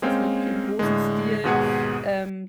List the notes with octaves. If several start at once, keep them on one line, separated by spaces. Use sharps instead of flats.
G#3 A#3 C4 C#4 F5 G5
A2 D3 G#3
D#2 G#2 B2 G#4 F#5 G#6